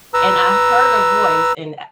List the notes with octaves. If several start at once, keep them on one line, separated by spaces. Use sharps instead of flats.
B4 A#5 E6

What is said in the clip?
and I heard a voice, and